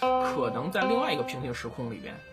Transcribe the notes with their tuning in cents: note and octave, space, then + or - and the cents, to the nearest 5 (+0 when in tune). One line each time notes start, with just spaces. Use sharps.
C4 -40
C4 -20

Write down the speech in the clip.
可能在另外一个平行时空里边，